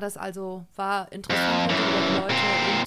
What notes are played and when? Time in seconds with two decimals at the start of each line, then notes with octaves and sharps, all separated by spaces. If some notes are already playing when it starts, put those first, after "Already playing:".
1.30 F2
1.70 F#2 E3
2.30 A#2 C4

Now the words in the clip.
das also, war interessant heute wieder die Leute. Irgend